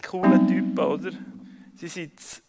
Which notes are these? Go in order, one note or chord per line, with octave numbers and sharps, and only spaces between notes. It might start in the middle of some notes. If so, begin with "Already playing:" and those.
F#3 G3 B3 C4 D#4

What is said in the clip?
coolen Typen, oder? Sie sind